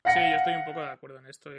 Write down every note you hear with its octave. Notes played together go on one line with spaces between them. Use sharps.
F5 F#5 A#6 C#7